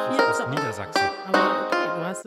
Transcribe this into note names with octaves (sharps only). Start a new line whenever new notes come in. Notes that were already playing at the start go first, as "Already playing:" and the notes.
Already playing: G#3 C4 D#4
A#4
A4
G4
G#3 C4 D#4 F#4
F4